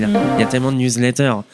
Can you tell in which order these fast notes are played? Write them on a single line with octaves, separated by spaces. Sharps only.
A#3 C4 D4 C3